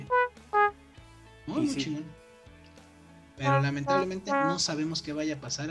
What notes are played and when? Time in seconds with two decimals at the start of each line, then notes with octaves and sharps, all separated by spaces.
0.11 B4
0.53 G#4
3.45 C#4
3.87 C#4
4.28 C#4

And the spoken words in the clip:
¿eh? Muy, muy sí. chingón. Pero lamentablemente no sabemos qué vaya a pasar.